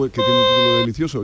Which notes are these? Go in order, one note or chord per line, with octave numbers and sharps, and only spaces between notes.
C5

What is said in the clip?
que tiene un título delicioso.